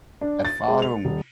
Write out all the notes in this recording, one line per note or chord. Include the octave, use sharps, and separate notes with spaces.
D4
A6
G#3
F7
D#1